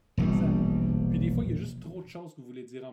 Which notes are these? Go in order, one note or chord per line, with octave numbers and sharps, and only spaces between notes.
E1 A#1 G3